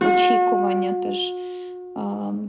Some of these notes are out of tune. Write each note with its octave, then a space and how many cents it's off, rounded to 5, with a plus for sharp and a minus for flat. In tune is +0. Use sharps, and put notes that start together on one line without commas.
F#4 -40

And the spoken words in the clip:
очікування, теж е,